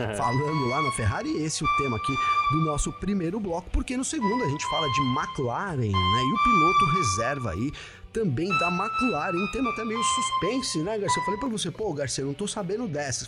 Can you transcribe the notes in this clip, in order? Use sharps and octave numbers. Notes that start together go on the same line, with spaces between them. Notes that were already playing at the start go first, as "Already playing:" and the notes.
B5
C#6
D6
D6
B5
C6
C6
D6
E6
E6
D#6
D6
C6
B5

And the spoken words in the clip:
falando lá na Ferrari. E esse é o tema aqui do nosso primeiro bloco, porque no segundo a gente fala de McLaren, né? E o piloto reserva aí também da McLaren, um tema até meio suspense, né, Garcia? Eu falei para você, pô, Garcia, eu não tô sabendo dessas.